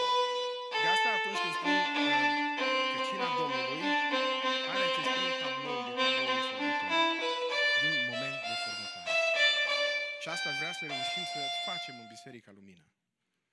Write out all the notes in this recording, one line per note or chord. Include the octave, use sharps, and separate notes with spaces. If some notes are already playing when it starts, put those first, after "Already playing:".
Already playing: B4
A4
F4
D4
D4
C4
B3
C4
D4
C4
C4
C4
C4
B3
C4
C4
D4
E4
B4
D5
E5
F5
E5
D5
D5
G5
F5